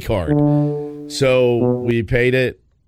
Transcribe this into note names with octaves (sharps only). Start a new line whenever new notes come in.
D3
B2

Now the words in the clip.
card. So we paid it.